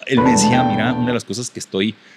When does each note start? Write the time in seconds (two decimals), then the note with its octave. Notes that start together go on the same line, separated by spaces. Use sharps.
0.17 E2 B2 A3 D4 B4
0.25 A5
0.44 A5
0.52 E2 B2 A3 D4 G5